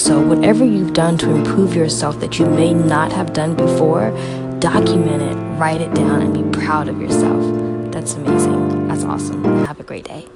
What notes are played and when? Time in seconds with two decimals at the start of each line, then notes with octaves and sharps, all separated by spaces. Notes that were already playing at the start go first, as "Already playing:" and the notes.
0.05 D#3 A#3 D#4
1.22 A#2 A3 D4
2.39 A2 F3 C4 D#4
3.57 C3 F3 C4
4.74 A2 F3 A3
5.92 G2 D#3 A3
7.09 A#2 A3 D4 F4
8.26 G2 D3 A3 D4 F4
9.44 A#2 G3 A#3 D#4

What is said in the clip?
So, whatever you've done to improve yourself that you may not have done before, document it, write it down, and be proud of yourself. That's amazing. That's awesome. And have a great day.